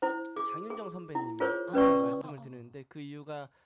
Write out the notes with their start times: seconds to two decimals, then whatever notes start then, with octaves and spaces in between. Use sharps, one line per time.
0.02 E4 C5
0.36 G#4 D6
0.70 G#4
1.15 E4
1.40 F4 G#4 A#4 C5 C#5
1.73 C#4 B4 D5 C#6